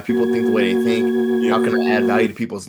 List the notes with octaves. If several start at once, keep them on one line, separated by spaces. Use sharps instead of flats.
A#3 F#4 G#6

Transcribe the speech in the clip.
people think the way they think. Yeah. How can I add value to people's